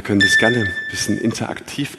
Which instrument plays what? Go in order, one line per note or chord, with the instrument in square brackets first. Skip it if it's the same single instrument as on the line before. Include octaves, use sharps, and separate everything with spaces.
[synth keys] A6